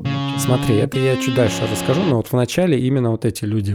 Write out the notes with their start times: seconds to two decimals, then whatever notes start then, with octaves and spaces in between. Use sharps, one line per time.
0.05 C#3
0.94 C4
1.46 F3 C#4